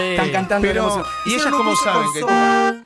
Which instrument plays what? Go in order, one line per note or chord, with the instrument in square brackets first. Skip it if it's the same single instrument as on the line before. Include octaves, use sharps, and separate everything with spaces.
[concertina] D#6
[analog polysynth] C6
[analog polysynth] A#3 G6 [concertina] G4